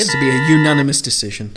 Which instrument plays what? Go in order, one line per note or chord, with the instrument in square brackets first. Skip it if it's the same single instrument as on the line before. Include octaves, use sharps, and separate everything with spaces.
[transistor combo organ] A#4 A5 B5